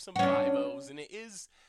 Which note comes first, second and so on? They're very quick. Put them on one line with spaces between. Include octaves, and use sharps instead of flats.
F#4 C#4 D4